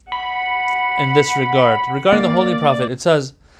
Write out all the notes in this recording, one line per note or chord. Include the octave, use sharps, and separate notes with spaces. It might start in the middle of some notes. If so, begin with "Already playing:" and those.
F#5 B5
A#3 D5